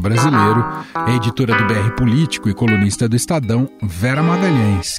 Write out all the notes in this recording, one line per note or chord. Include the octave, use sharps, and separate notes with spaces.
C#3 E3 A4 C5
D#3 F#3 G3
E3
G3 B3 B4 C5
F#4
D4 G#4 A#4 G5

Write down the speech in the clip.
brasileiro é a editora do BR Político e colunista do Estadão, Vera Magalhães,